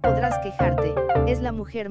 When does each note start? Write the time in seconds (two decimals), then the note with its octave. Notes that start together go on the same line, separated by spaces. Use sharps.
0.04 D2 C3 C5 F5
0.23 F5
0.31 D5 G5
0.59 D2 C3 C5 F5
0.78 A4 D5
0.97 G4 C5
1.09 F5
1.15 D2 C3 A4 D5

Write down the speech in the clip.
podrás quejarte, es la mujer